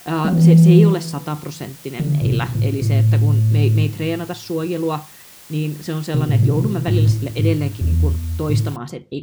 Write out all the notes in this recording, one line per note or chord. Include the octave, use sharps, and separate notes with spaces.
F#3
E3
D3
A2
B2
A2
A2
B2
A2
B2
B2
G#2
A2
G#2
E2
A2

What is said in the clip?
se, se ei ole sataprosenttinen meillä. Eli se, että kun me, me ei treenata suojelua, niin se on sellainen, että joudumme välillä sille edelleenkin niin kuin toistamaan se, että ei